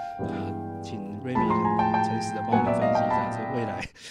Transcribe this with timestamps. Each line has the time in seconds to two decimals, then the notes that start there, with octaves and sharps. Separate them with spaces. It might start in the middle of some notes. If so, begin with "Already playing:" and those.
Already playing: F5 G5
0.19 G2 E3 G#3 B3
1.35 G#3 A5 B5
1.38 A2 F3
1.50 A#5 C6
1.65 G#5 A#5
1.79 G5 A5
1.94 G5 A5
2.52 A#2 F#3 B3 F#5 G#5
2.66 D5 E5
2.82 D#5 F5
2.95 F5 G5
3.10 A5 B5